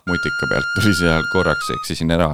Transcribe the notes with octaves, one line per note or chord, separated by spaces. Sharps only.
F6
D#6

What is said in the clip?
mutika pealt tuli seal korraks, eksisin ära